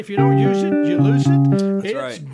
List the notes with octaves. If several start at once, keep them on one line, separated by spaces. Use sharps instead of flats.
C#3 G4
G3
D4
C#3
C#3
G3